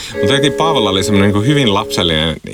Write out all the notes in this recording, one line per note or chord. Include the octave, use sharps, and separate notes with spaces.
A3 D4 G#4 B4 C#5